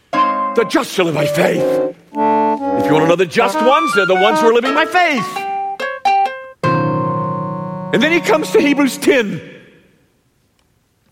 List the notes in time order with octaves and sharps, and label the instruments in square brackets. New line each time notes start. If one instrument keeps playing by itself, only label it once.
[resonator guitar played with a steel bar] G#3 C4 D#4 C5 C#5 F5
[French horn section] D5
D#3 C#4 D4 F#4 C5
[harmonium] A3 D4
G2 C#4
[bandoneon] G3
D#4
D6
F6
F#5
D#4
[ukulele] E4 A4 D#5
F#4
G4 G5
C5 C#5
G4 G5
C5
[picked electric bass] A1 B2 C#4 [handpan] D#3 F4 A#4 [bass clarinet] F#3 [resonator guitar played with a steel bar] C5